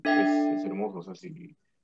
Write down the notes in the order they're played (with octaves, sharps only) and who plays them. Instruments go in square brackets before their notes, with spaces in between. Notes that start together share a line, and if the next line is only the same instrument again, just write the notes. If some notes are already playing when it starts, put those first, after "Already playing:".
[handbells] D4 A4 E5 G5